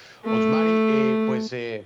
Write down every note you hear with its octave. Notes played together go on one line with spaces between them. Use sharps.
A3